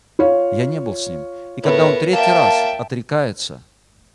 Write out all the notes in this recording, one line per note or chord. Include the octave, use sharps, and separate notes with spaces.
F4 C#5 F5
A2 B3 A#4
A#3 E5 G5 A5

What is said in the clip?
Я не был с ним. И когда он третий раз отрекается,